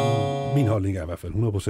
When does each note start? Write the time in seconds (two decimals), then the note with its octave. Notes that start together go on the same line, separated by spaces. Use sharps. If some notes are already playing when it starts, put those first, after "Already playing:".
Already playing: C#3 B3